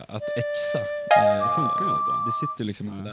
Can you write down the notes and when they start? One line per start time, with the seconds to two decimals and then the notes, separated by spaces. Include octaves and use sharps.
0.19 D5
1.11 D#5 F5 G#5
1.40 D6